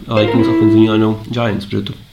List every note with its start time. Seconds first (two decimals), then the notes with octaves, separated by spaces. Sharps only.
0.17 C5
0.22 F4
0.28 A#4
0.33 C4
0.39 E4